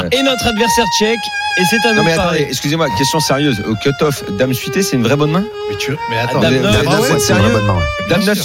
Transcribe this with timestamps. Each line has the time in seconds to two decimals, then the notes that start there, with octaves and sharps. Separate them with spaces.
0.15 F5
0.60 A#5
1.04 G#5
2.84 A#5
3.29 G5
3.74 F5
4.19 G#4
4.64 G4
5.08 G#4
5.53 G#4
5.98 A#4
6.43 G#4
6.88 G#4
7.32 C5
7.77 D5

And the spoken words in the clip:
et notre adversaire tchèque. Et c'est à nous Non mais attendez, excusez-moi, question sérieuse. Au cut-off, Dame suitée, c'est une vraie bonne main Mais tu, mais attends. Dame Dame neuf, êtes ouais, c'est une vraie sérieux bonne main, ouais. Dame 9 sûr.